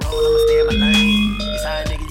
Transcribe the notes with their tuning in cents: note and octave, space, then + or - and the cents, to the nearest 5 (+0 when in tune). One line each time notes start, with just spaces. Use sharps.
A#4 -25
G#3 +10
D#5 -30